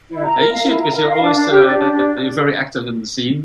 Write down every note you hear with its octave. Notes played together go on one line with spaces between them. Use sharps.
E4
A#5
A#4
F5
E4
A#5
A#4
F5
D4
D4
G4
D5
D4
D4